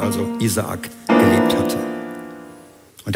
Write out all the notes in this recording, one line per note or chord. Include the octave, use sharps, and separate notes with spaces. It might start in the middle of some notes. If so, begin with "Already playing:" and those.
A#3
E3 F3 A#3 B3 D4